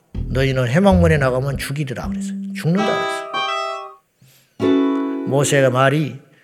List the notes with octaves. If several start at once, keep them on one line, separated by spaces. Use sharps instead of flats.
E1 E2
B2
F2
B1
C4
G3
E4 G4 D#5 E5
G5 C#6 D#6
E5
C#4 E4 F#4 A4 B4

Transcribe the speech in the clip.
너희는 해망문에 나가면 죽이리라 그랬어요. 죽는다 그랬어요. 모세가 말이